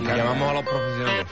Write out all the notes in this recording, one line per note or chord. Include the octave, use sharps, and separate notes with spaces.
D2 E6 F#6 A#6 B6
C7
C5 C6 D6 G6
G3 C6 B6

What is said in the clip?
Llamamos a los profesionales.